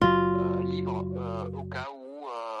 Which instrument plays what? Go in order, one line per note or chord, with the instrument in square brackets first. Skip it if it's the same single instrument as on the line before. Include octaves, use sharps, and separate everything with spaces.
[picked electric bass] F#1 F#3 [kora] F4